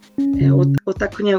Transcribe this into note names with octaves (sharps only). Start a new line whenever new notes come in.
C#4
C#3